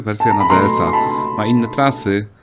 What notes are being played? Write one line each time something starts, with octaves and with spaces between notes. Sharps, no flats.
A5
A#5
B5
B2 F#3 A3 A#5 C6
C6
A5 B5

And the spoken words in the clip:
Wersja na DS-a ma inne trasy